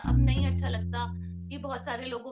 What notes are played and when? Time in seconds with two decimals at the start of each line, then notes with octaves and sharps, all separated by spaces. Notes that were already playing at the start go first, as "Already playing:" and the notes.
0.04 B1 C#4
0.37 F2